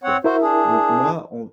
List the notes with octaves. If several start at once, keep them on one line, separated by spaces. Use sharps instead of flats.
C4 C#5 F#5
E4 F#4 A#4 C5 E5
D4 G#4